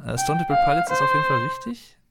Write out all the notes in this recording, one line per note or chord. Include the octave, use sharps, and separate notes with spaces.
G5
F5
C5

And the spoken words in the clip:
Äh, Stone Temple Pilots ist auf jeden Fall richtig.